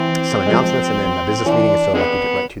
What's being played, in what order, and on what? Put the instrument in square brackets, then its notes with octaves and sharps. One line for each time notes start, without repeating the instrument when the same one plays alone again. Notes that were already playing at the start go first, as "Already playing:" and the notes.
Already playing: [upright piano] E3 [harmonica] C4
[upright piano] G#3
F3
[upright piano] E3 [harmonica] D4
[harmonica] D3 G#3 B3 [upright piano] C4